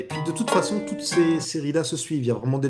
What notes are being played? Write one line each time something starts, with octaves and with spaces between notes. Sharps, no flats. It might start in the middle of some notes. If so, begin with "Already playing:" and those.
D#3 A#5 B5
C#4 D4 A#4
F#2 E3 F#3 C5 C#5 G5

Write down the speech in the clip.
Et puis, de toute façon, toutes ces séries-là se suivent, il y a vraiment des